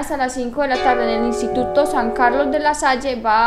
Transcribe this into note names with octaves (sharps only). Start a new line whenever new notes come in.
F#4 G#4 D5 F#5